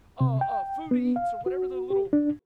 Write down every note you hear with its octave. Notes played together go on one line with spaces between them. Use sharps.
C3
G5
B3
F5
F#4
G4
D4